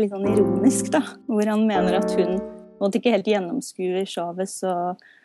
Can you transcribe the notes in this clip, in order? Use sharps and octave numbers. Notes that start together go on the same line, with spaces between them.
A2 G3 C4
F#3 A3 D#4 A4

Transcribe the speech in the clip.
litt sånn ironisk, da. Hvor han mener at hun måtte ikke helt gjennomskue Chávez og